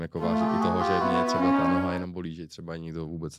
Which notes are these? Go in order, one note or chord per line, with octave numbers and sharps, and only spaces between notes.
A3 F4
F4
G#4
G4 A4
F#4 G#4
F4 G4
B3 E4 F#4
E4 F#4
E4 F#4
C#4 F4
D#4
D4
D4
D#4